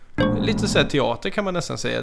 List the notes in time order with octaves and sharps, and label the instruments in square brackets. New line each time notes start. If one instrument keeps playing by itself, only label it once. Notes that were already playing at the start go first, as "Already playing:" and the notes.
[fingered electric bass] A1 A#2 G#3 [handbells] D4 C5 C#6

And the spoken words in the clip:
Lite såhär teater kan man nästan säga.